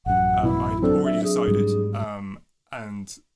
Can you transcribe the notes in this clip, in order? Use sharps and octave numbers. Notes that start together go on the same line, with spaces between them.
A1 F#2 F#5
B2 E4
F#3 C4 D4 A4
E5
G#4
G#2 G3